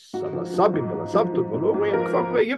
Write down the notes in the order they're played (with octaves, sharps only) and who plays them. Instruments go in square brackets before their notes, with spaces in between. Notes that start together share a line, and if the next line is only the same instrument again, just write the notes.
[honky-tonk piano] G#2 F#4
F3
F3
G#2
G#2
F3
F3
G#2
G#2
F3 A#4
F3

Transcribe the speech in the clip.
לסבים ולסבתות ולהורים כבר